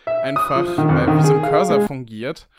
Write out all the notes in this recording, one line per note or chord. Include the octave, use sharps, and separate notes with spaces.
E5
D#6
F3
D#3
F2
D#3
G#4
F5
G#3